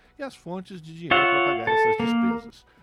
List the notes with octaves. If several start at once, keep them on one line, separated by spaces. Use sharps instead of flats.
F4 C#5 E5 F#5
A4
A#3